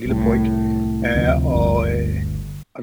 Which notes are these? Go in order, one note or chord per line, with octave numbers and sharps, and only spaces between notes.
C2 A2
D2 C3 F3
G1 D2 G2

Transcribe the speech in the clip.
lille bryg. Mm. Og og